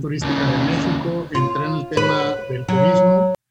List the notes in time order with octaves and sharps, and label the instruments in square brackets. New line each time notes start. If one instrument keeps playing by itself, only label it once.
[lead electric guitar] D#2 C#3
[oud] F4
B4
F#3